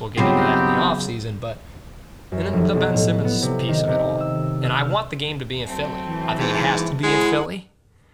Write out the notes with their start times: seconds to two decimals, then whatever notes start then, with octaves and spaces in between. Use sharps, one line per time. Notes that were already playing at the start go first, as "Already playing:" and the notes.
0.17 C#3 F#3 B3 C4 D#4 F4 G4
2.32 F#2
2.53 F1
2.74 B1
2.94 A2
3.25 B3
3.42 C3
3.68 D#3
3.88 C3
4.20 E6
4.64 E6
4.79 F6
5.65 F#3 A3 C4
6.06 E3
6.40 G#2
7.03 G#3 E4 G#4 C5 F#5